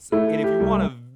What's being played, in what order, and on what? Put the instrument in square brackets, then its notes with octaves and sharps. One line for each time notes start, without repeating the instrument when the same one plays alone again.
[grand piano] A3 [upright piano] E4
[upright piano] G4
[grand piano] C2